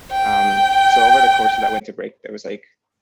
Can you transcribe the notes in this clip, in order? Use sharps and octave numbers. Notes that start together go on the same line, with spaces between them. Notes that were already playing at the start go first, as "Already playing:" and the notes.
G5